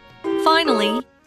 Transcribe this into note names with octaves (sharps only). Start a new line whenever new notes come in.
E4 G4
D#4 G4 A4 C#5